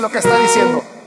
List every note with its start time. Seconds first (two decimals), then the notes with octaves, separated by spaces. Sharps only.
0.24 F#3 A#4
0.57 B3